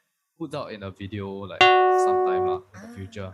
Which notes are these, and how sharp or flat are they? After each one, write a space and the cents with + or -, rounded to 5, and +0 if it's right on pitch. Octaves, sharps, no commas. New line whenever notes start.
F#4 -5 D5 +10